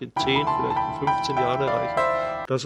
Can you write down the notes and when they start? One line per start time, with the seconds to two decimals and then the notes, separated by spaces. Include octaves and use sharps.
0.16 E1 D2 C3 E3 A3 G5 B5
0.36 B5
0.47 A5 C6
0.70 A5
0.76 G5 B5
1.07 G5 B5
1.37 E5 G5
1.67 D5 F5
1.97 C5 E5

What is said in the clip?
in 10, vielleicht in 15 Jahren erreichen, dass